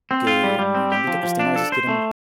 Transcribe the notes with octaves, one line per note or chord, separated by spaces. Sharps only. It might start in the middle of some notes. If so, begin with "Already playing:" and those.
C4
F4
G3
G3
C4
G4
F3
F3
D4
A4
C5
A3